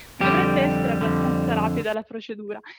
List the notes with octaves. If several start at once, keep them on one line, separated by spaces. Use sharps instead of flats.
F2 D3 G3 G4
F2 D3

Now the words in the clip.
dovrebbe essere abbastanza rapida la procedura.